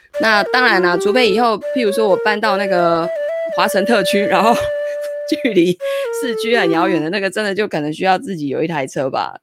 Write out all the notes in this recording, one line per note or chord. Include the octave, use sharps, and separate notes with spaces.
D5
E5
A#4
F4
G4
A4
D5
C#5
A#4
C#5
D5
E5
E5
D5
E5
E5
D5
C#5
A#4
A#4
A4
A4
G4
E4